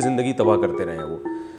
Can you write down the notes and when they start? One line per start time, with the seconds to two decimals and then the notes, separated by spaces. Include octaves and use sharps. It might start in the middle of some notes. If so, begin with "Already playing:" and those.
0.02 F#5
0.44 F4
0.74 G#4
0.99 E6
1.25 E4